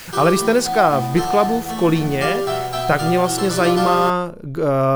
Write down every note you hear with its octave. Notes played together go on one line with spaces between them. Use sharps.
E3 G4 B4
A2
B3
A2
D3 A4 C5
E2
A3
E2
G3 D5 F5
B2 E5 G5
B3 E5 G5
B2 D5 F5
E3
A4 C5
C3 B4 D5
E4
D4 F4
G3 D4 F4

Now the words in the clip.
ale vy jste dneska v BitClubu v Kolíně, tak mě vlastně zajímá,